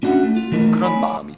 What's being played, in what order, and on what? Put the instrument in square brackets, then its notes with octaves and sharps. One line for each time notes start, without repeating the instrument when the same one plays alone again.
[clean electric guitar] C#4 D4 F#4 A#4 E5 F#5
A3
F4
E3 A3 D#4 A#4
C#5 D5 G#5 B5